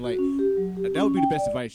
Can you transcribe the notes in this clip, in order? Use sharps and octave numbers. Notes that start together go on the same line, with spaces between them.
F#4
C#4
G4
F#3
G4
C#4
G5
D5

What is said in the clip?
Like that would be the best advice.